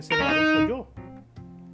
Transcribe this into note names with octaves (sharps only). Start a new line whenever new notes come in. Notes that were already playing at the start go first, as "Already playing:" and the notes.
A#4
C#4
D#4